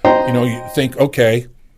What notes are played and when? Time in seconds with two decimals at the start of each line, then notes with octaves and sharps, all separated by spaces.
0.05 C5 D#5 G5 A#5 C6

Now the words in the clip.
You know, you think, okay,